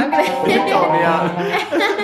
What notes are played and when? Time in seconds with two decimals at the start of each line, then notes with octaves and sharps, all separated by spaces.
0.12 C4 A#5
0.27 F#3
0.43 D#3
0.58 C4 B5
0.74 D#3 A5
0.89 D#3 A#5
1.06 F3
1.21 F3
1.37 F3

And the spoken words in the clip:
I'm gonna. you're calling me out.